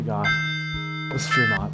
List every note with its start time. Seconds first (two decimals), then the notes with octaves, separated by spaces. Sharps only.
0.24 E6 G6 C7
1.31 E6 A6 C7 E7 G7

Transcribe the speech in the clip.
guide. Let's fear not.